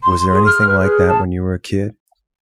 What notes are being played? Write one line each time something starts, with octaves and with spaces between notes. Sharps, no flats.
C6
G#4
F6
B4
G#4
A5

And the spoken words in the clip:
Was there anything like that when you were a kid?